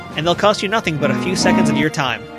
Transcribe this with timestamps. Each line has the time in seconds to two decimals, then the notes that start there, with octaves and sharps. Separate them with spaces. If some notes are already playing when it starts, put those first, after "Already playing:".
0.96 B2 G#3
1.37 B2 F3 A3 C#4 D#4